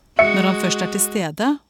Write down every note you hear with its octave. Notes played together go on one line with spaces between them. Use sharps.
G#3 F#4 E5 C#7